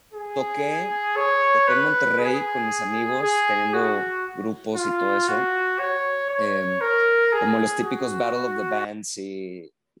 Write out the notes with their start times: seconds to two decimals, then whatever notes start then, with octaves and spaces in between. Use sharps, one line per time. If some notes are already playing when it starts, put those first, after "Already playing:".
0.14 G#4
1.17 C#5
1.68 B4
2.19 G#4
3.22 G#4
3.74 F#4
4.76 F4
5.28 F#4
5.79 C#5
6.30 C#5
6.81 A#4
7.33 G#4
7.83 F#4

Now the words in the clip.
toqué, toqué en Monterrey con mis amigos, teniendo grupos y todo eso, em, como los típicos Battle of the Bands y,